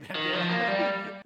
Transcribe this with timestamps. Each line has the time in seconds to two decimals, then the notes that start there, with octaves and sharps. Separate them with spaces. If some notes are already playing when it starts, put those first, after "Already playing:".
0.15 D#3
0.33 F3
0.50 A#3
0.68 G3